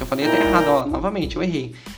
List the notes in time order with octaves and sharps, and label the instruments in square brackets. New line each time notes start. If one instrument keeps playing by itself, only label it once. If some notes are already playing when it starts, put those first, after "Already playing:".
[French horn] A#2 [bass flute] D#4 [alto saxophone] E4 [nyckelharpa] G5 A#5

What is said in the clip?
Eu falei até errado, ó, novamente, eu errei.